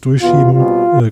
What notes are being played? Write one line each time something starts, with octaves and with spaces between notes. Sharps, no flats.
E2 B2 B3 F4
B2 G3 C4 F4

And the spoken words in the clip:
Durchschieben, äh,